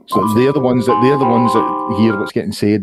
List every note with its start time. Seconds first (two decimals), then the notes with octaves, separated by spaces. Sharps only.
0.12 C6
0.22 D#4 B5 D6
0.56 G4 C5
0.89 D#4 G#5 C6
1.22 G4 C5 G5 B5
1.36 B5
1.45 C6
1.55 D#4 B5 D6
1.88 G4 C5
2.10 F6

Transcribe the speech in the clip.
So Absolutely. they're the ones that they're the ones that hear what's getting said.